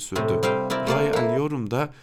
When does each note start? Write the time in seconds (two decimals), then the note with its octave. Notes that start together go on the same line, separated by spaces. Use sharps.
0.16 A2 C3 C4
0.43 G3 C4 F5 G5
0.70 C4 E4 A#4 D5
0.87 A3 A#3 D5 F5
1.13 A#3 E4